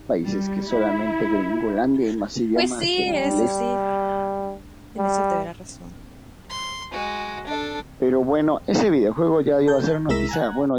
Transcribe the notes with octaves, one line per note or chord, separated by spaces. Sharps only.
G3
E4
G3
G3
C6
G#3 F#4
D4 A4
A4 G6
C2 G#3 E4 A#4 E6 B6
F#5 G#5 A#5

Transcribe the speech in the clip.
países que solamente Gringolandia y más idiomas. Pues sí, que eso inglés. sí. En eso te doy la razón. Pero bueno, ese videojuego ya iba a ser noticia, bueno,